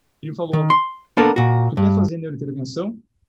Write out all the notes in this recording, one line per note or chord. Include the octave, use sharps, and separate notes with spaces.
D#3
C6
A#3 B3 D4 A4 A#4 A5
A#2 F#4
G2